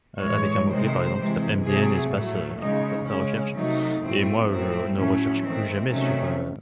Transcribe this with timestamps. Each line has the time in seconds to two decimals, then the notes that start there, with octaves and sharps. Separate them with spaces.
0.20 A2 E3 G#3 C#5
0.68 C3 D#3 G#3 C5
1.15 C3 E3 G#3
1.62 C3 F#3 A3 G#4
2.09 A2 F#3 A3
2.57 C#3 G#3 D#4
3.04 C#3 G#3 C#4
3.52 C3 F#3 A3 D#4
3.99 A2 F#3 A3 C4
4.46 A2 F#3 A3 C4
4.94 A2 F#3 A3 C#4
5.41 D#3 A3 C4
5.89 C3 D#3 F#3 A3 C#4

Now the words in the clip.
euh, avec un mot-clé, par exemple, tu tapes MDN espace euh, ta, recherche. Et moi, je ne recherche plus jamais sur